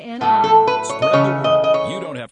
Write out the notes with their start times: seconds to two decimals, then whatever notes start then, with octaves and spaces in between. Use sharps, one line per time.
0.21 A2 F#3 A3 B3
0.44 A4
0.67 B4
0.89 C#5
1.02 D#5
1.13 C#3 E3 A3 C#5
1.44 D#5
1.64 D#5
1.74 C#5